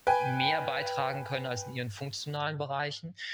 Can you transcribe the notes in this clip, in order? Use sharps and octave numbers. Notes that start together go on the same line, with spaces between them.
B4 G5 G#5